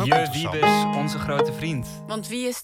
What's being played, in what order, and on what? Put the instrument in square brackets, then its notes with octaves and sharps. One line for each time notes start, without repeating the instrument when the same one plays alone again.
[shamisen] F5 F#5
[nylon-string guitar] D#3 G#3 G#5 [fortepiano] G#4
[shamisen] A#4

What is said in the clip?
ook Je. Wiebes, onze grote vriend. Want wie is